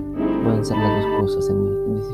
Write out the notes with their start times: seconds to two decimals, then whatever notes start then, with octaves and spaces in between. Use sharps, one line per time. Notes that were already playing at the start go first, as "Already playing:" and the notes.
0.16 G3 A3 C4 D#4 E4 G#4
0.69 A3 D#4 A5 B5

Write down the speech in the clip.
Pueden ser las dos cosas en